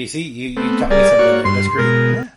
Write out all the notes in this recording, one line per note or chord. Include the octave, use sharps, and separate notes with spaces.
A3 B3 C4
G3 G#4 A#4 D5
A#3 F#4 C#5
G2 C6
B2 G#3 A#4